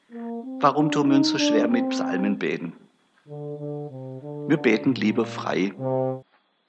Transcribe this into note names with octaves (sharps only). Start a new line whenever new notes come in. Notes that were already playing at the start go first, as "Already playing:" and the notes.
A#3
C4
D4
D#4
D4
C4
D3
D3
C3
D3
D3
A#2
C3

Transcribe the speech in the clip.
Warum tun wir uns so schwer mit Psalmen beten? Wir beten lieber frei.